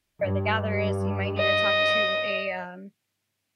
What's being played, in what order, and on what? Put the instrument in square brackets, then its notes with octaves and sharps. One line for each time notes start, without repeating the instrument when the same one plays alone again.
[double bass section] G2
[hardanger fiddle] D#5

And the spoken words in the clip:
for the gatherers. You might need to talk to a um